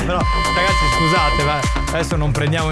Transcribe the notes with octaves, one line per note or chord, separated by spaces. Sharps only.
D5 C6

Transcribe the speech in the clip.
però, ragazzi, scusate, ma adesso non prendiamo